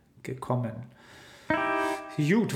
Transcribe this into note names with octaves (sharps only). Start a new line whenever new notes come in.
D#4 E4 G4